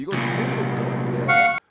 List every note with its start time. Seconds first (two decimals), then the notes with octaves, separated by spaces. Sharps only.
0.12 C2 A#2
1.28 F5 F#5 C#6